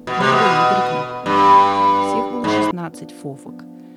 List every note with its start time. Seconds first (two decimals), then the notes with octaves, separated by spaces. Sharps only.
0.07 B2
0.20 C3
0.32 B2
1.26 G2
2.44 G#2